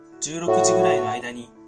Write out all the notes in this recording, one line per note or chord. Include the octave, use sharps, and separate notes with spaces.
A2 F#4